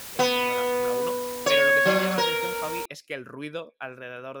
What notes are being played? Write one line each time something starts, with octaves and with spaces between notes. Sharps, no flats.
B3
C#5
F#3
A#4